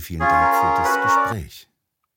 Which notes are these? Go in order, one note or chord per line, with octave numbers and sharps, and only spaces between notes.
C#4 F4 G#4
A#4
A#4
C#4 F#4 B4
B4
A#4
D5